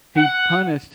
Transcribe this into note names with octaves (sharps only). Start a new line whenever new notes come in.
F#5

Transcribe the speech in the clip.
he punished